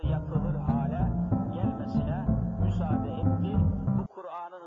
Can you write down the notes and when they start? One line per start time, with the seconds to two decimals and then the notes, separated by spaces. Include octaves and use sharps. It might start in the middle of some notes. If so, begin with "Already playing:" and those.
0.03 D2 C3 D#3
0.35 F1 F2 D3 G3
0.68 D#2 D3 F3 A#3
0.99 A#1 A2 F3
1.31 A2 G3 C4
1.63 A2 A3 C4
1.94 F1 D#2 D3 A3
2.26 A#1 A2 F3 A3
2.58 G1 G2 F3
2.90 A2 A3 C4
3.23 G2 F3 C4
3.54 G1 F2 D#3 G3
3.87 C3 G3